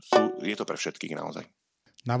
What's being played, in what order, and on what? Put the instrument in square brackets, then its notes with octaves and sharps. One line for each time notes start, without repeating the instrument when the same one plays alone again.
[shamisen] F#4 D5